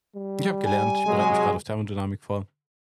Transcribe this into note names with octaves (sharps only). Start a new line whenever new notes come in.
G3
G#5
C3 F#3 G#3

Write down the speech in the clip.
Ich habe gelernt, ich bereite mich gerade auf Thermodynamik vor.